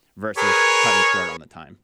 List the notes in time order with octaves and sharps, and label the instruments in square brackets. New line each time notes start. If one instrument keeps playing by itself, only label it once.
[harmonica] G#4 A#4 B4 [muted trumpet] C#5